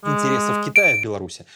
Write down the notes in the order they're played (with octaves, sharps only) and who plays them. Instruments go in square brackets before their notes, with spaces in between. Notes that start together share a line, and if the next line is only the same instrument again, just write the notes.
[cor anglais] G#3
[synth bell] D7